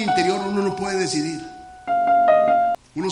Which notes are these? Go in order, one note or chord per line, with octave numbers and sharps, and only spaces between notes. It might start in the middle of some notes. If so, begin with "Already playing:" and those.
F#5
F5
F5
D#5
F5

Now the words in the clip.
el interior, uno no puede decidir. Uno